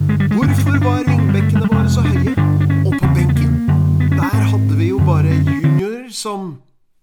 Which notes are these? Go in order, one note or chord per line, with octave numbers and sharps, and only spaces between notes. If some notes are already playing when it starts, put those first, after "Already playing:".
Already playing: G2 D3
G#3
G3
G#3
G2 D3 A#3 B3
C4
D4
C#4
D4
G2 D3 C#4
C4
G3
A3
G#3
G3
F2 C3 G#3
D4
C#4
C4
G2 D3 D4
D4
C#4
C#4
E2 C#3 C4
B3
B3
A#3
F#2 D3
B3
C#4
C#4
G#2 C4
F#2 D3
C4
C#4
D3 C4